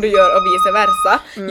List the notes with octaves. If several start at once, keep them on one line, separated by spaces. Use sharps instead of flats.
D#6